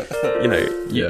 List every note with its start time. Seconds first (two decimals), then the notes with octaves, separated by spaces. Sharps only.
0.13 A#4 D5
0.24 A4 C5
0.34 F4 A4
0.45 F4